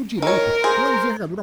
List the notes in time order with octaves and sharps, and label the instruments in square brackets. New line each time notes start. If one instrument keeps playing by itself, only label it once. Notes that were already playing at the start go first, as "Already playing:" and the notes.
[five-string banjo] D#3 C#5 [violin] A#4
[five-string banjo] G#4 [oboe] C5